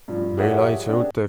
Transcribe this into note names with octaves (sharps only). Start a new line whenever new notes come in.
G2 F3
G4 G#4 A#4 C#5 E5 F#5
C4 D4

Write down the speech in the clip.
매일 아이 재울 때